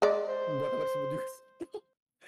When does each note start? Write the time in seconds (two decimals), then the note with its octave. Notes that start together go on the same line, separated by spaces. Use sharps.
0.02 G#3 D5
0.28 C5